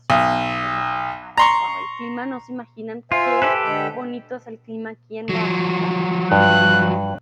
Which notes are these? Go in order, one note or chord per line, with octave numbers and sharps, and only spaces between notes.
B1
A#5 C6 C#6
F4 C5 E5 G#5
G4 A4 B4
D3 G#3 G5
F3 F#3
G2 F#6